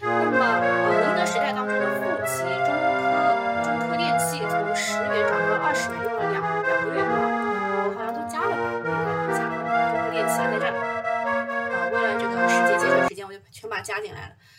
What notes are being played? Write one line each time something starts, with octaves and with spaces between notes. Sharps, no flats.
A#2 G#4
C5
F3
C#5
G#3 E5
F5
G#3
C5
C3 C#5
C#5
C3 E5
F5
G3
A#3
E3
E3
G#3 F5
F5
G#3 E5
C#5
A#4
E3 C5
C5
A#3
A#4
E3 G4
G#4
E3 C5
G4
A#3 G#4
G3
A#3
A#2 A#4
E3 A#4
G#4
A#3 G4
E5
E5
E3 F5
E5
A#3 E5
C5
A#3 C#5
C#5
E5
A#3 E5
C#5
A#3 C#5
C5
A#3 C5
A#4
F3 C5
C3 C#5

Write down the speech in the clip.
那么呃，宁德时代当中的富集中科中科电器从十元涨到了二十元，用了两两个月啊。我好像都加了吧，我应该都加了吧。中科电器啊，在这儿，啊，为了这个时间节省时间，我就全把它加进来了。